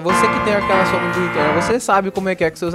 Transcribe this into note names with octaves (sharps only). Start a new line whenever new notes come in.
C2 A#2 F3 C6
C6
A#1 A#2 F3 A#5
G#1 G2 F3